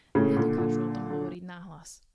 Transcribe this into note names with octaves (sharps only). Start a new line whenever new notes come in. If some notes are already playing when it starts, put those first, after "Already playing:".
A2 C#3
A#2 D3
A#2 D3
D3